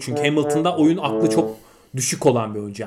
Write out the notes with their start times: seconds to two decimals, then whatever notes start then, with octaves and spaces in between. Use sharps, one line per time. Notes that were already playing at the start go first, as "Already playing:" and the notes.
0.11 D3
0.42 D3
0.73 G#2
1.05 A2